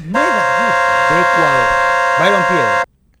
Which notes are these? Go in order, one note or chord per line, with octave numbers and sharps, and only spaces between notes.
C5 C#5 F5 A#5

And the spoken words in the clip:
medallistas. De Ecuador. Byron Piedra.